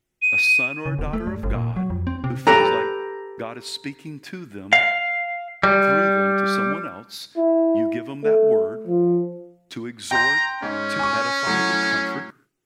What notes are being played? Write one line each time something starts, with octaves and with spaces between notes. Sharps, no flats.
D#7
C#3
E1
A3
G2
G1
A#2
F#3
F2
C4
C3
G4 A4 B4 A#5
F5
G3
E4
A3
F3
G5 A#5 C6 G6
G#2 C#4
G#5 C#6
A2 F#3